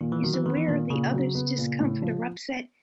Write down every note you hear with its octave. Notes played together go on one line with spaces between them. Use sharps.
A#2 D#3
E3
D#3 F#3
E3
D#3 B3
E3
A#2 D#3
A#2 C#3
F#3
B3
A#2
A2
F3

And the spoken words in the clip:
is aware of the other's discomfort or upset